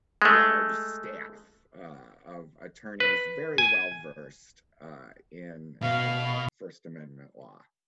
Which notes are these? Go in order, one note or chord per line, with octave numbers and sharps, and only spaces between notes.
G#3 A3
B4
G#5
B2 F5